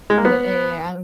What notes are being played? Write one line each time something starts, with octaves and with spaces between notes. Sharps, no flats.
G#3
A#3
B3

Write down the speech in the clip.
eh,